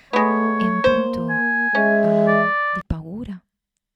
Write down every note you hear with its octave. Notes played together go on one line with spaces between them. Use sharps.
G#3 A3 B3 C#5
A#3 C5
G#5
G#3 C#4 E5
D5